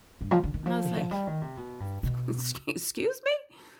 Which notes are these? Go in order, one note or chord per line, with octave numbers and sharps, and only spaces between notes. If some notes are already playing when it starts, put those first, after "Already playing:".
G2
F3
D3
D#3
F3
G3
D#3
C3
B2
G2
B2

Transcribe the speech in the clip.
And I was like, "Excuse me."